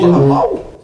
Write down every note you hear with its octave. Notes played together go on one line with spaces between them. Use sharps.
F3
C#3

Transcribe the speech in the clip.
Do Ramal?